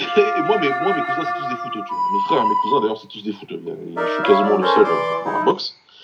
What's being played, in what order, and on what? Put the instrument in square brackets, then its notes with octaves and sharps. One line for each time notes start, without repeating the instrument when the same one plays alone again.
[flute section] F4 D6
B5
[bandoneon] D#4 A#4 D5 E5
E4 C#5 E5 F5
F#3 D5
C#4 A4 A#4 C5 C#5
E3 D5 C6 D6
D#4 E4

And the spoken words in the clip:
et moi mes, moi, mes cousins c'est tous des footeux, tu vois. Mes frères mes cousins d'ailleurs c'est tous des footeux. Je suis quasiment le seul dans la boxe.